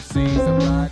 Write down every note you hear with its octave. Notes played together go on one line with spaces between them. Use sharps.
C#3 C#4
C4
E3
C#4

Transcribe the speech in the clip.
seeds, alright?